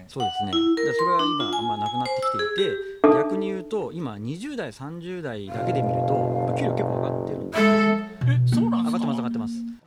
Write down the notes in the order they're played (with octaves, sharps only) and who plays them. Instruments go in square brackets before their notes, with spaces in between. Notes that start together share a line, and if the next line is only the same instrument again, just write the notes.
[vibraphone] F#5
E4
A#4
C6
D4
F4
G#5
G#5
C5
E6
G#4
G4
[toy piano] D4 D#4 A4 E5 A5 D6
[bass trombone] F#1 [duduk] B2 [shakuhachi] F5
[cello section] G#3 A4 [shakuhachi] E5
[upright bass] B2
A#3